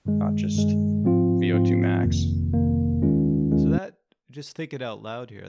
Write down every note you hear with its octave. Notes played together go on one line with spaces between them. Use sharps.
G2 D#3 G#3
G2 D#3 G#3
G#2 F3 C4 F4
G#2 F3 C4 F4
G1 F2 C3 D#3 A#3
G1 F2 C3 D#3 A#3
D#2 D#3 G#3 C#4 F4
D#2 D#3 G#3 C#4 F4